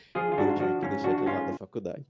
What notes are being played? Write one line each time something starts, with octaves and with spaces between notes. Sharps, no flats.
F3 F4 G#4
F4
G#2 D4 F#4
F4
F3 D4 F#4
G#2 C#4 F4
F3 D4 F#4
F#4
G#2 C#4 F4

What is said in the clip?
eu tive que deixar de lado a faculdade.